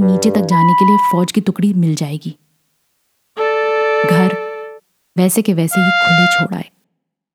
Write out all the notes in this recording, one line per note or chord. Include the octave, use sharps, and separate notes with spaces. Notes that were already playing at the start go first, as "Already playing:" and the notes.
G2
B5
A4 D5
F5